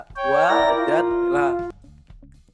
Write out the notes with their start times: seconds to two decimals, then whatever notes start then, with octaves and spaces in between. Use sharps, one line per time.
0.17 C#5 G5
0.48 E4 A#4 D5 A#6
0.79 F4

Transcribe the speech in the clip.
gua Ajat sama Ilham